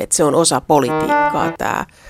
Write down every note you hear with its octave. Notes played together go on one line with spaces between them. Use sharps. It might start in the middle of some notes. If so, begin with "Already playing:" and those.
D#3
D4
E3